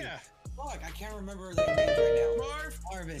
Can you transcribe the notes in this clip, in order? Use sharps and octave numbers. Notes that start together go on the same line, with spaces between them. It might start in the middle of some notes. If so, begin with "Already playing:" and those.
D#5
E5
D#5
D5
A#4